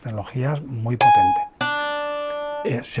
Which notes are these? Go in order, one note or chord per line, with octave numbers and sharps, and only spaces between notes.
G#5
D4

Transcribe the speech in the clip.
tecnologías muy potente. Eh, se